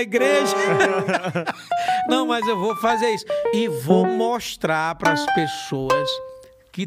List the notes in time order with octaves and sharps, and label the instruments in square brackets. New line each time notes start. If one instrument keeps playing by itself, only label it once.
[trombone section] G3 G#3 G4
[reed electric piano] F5
F#5
D#4
B5
D6
A5
D5
A#4
F#3
F#4
[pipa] D4
G5
C5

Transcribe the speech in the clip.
igreja. Não, mas eu vou fazer isso. E vou mostrar para as pessoas que